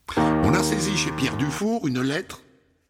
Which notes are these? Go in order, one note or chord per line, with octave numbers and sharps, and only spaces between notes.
D#2 D#3 A#3 D#4